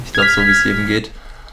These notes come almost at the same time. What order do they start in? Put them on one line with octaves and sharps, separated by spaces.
G#6 F6 B6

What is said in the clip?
Ich glaube, so wie es jedem geht